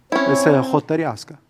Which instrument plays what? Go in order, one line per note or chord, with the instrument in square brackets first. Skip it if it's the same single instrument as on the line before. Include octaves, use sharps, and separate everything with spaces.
[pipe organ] C4 [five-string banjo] C#4 E4 [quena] C#5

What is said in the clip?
să hotărească.